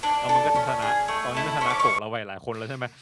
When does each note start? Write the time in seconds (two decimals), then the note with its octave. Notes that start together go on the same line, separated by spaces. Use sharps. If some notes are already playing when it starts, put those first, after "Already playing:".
0.03 D4 D5
0.29 A4
0.55 C#4
0.82 G#4
1.08 A3
1.35 E4 A4
1.61 C#4 C#6
1.70 D6
1.79 C#6